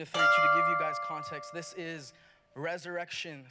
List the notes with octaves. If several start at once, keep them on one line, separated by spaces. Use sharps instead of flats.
D5 F5